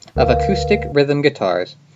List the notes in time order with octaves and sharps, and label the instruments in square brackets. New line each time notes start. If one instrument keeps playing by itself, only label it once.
[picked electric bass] D2 [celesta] A#4 B4 F5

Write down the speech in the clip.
of acoustic rhythm guitars,